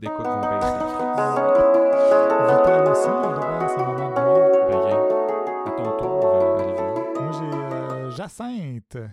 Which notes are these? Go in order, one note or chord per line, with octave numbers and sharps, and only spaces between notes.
D#4
B3
D#4
B3
D#4
B3
G#3
C#4
E4
E4
C#4
G#3
A4
B3
F#4
G#3
B3
G#3
E5
F#4
F#4
E5
C#4
F#4
C#5
A3
D#4
A3
G#4
G#4
E4
A3
F#3
A3
E4
E4
A4
E4
D#5
E4
E4
D#5
D#5